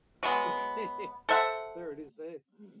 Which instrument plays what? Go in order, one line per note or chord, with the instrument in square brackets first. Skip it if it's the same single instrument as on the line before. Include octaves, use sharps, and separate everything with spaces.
[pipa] F#3 G#3 B3
A4 C5 E5 F#5